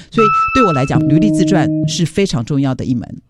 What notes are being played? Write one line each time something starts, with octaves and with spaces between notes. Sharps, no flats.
E6
D#3